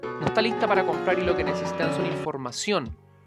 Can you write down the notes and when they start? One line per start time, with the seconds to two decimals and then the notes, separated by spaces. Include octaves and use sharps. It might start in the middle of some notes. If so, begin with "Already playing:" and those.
0.03 B2 A4
0.21 B2
0.27 F#4
0.39 F#3
0.51 G#4
0.57 B2
0.67 G#4
0.75 F#3 F#4
0.93 F#3 F4
1.11 F#3 D4
1.29 F#3 F#4
1.47 F2 D4
1.64 F2
1.82 D3 C#4
2.00 F#3